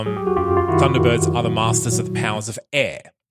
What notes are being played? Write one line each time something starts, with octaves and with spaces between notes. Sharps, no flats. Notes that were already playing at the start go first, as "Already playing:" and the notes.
F#3 G#4
G4
F#4
F#2 F4 G4
F4
D#3 E4 F#4
D#3
F#3
A#2
F#3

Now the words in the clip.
Um, Thunderbirds are the masters of the powers of air.